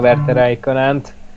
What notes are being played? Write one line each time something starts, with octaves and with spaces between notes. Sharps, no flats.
B2
D3
B2